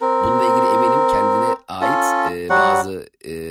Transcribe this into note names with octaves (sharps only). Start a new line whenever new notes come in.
C4 A#4
C#4 F4 A4
F#3 G3 F#4 F#5